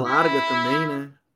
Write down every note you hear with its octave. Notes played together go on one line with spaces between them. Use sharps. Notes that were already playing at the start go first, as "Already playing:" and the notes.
E4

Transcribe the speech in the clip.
larga também, né?